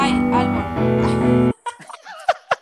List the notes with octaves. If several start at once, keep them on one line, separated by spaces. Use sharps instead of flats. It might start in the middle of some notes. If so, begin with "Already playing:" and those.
Already playing: G1 G2 E3 B3 G4
G1
G2 E3 B3 G4
E2
B2 A3 E4 B4
E2
B2 A3 E4 B4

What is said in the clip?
Ay, Albon.